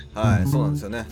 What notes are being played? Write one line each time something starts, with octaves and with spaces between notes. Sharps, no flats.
A#2
G#2
F#2
C#3
D3